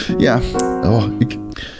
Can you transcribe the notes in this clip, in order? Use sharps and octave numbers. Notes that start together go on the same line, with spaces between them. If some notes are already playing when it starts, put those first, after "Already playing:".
F#3
C4 F#4 A#4
G#2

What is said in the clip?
ja, oh, ik...